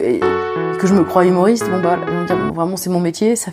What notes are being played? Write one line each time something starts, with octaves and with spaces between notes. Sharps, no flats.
F#2 F#4 A4
E3
F#2
E3
A2 G#4
F#4
E3
G#4
A2 F#4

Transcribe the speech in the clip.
et, que je me crois humoriste, bon bah je vais dire vraiment c'est mon métier, ça